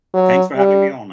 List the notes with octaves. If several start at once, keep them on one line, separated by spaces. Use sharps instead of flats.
F#3
G3